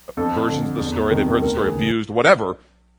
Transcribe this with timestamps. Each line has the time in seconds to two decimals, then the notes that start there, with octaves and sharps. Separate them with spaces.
0.17 F2 A4
0.48 D3
0.80 E2
1.10 C3 D#3
1.41 D2 A#4
1.62 G#4
1.73 C#3 E3